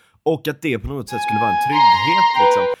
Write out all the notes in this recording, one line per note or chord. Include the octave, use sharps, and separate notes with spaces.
G#5
A#5 C6
B4 G5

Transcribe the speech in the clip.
Och att det på något sätt skulle vara en trygghet liksom.